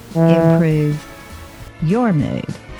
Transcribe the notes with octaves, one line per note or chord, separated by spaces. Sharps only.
E3